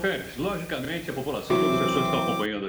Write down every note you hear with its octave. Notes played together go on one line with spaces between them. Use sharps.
E3 F#3 C4 E4 F#4 D6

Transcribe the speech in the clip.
Félix, logicamente a população, todas as pessoas que estão acompanhando